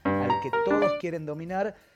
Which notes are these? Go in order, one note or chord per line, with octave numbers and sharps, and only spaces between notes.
G2
A#5
A#4
D4
D5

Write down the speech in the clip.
al que todos quieren dominar,